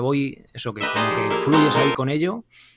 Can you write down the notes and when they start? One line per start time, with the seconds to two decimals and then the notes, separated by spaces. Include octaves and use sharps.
0.80 G4 B4 D#5 E5
0.96 D#4 G4 G#4 C5 D5 D#5
1.10 F3
1.30 A#3 E4 F4
1.52 G#3 B3 C4 D#4 F4
1.74 A#3 D#4 F4 A4 A#4 D#5